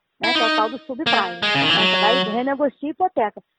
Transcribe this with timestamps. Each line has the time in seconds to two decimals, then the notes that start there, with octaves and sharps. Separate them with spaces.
0.24 E4
0.35 D#4
1.07 A#3
1.43 G#3
1.55 C#3
1.62 D#3
1.69 E3
1.78 F#3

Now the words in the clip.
né, que é o tal do subprime. Né, você vai renegociar a hipoteca.